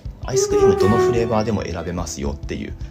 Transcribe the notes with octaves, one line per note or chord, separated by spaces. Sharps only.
G4
G#4
G#4
G4
F#4